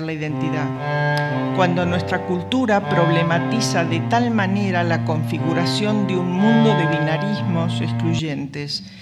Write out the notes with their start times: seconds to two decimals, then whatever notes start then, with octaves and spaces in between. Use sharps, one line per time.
0.28 C3
0.78 D3
1.29 C3
1.80 G2
2.81 D3
3.32 C3
3.83 A#2
4.33 A#2
5.35 C3
5.85 C3
6.36 D3
6.87 D3
7.37 A#2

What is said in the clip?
la identidad, cuando nuestra cultura problematiza de tal manera la configuración de un mundo de binarismos excluyentes